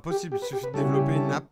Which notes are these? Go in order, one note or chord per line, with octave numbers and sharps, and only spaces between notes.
G4
G4
B4
G4
B4
C#3 G3 C#4 E4 A4
F#4
G4
A4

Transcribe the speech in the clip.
possible. Il suffit de développer une app